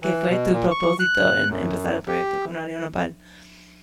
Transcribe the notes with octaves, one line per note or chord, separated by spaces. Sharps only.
E3
B2
A#2
C#6
F#6
F#2
G4